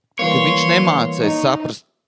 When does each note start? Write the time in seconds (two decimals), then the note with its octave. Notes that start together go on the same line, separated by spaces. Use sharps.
0.19 E3 G3 A#3 C#5 C6
1.21 D#4